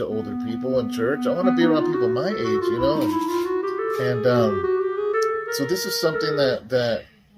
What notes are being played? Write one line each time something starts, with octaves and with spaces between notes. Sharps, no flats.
B3
B3
D#4
F4
F#4
A4
F#4
F4
E4
D#4
E4
F4
F#4
G4
A4
G#4
G#4
F#4
G4
F#4
G4
G#4
A4
A#4
A4
G#4